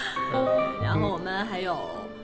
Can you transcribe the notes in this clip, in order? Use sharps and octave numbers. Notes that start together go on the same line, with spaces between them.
C#6
C4
D#5
D6
G#1
D#3